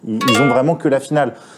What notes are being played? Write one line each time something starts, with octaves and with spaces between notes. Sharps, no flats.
C#4
C#5
A#3